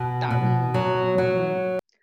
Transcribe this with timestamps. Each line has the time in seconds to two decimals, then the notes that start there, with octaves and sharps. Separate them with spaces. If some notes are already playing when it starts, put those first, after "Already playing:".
Already playing: B2
0.30 B2
0.74 F#3
1.18 F#3